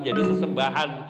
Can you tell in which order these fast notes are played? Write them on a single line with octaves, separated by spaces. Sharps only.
G3 A4 F#3 F#4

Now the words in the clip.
menjadi sesembahan